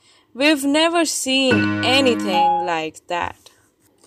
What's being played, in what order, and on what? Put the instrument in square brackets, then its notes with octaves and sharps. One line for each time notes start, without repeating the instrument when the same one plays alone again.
[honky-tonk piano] G#2 F#6 E7
[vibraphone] G#5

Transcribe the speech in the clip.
We've never seen anything like that.